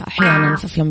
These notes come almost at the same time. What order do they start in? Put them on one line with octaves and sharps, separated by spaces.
F3 A#3 D#4 G3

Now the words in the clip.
أحيانا في أفلام